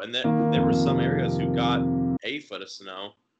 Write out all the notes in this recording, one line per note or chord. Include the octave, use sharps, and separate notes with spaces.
D#3 A#3
D#3
F2
F2
C3